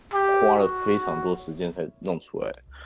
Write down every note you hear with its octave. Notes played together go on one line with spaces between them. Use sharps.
G4
F#4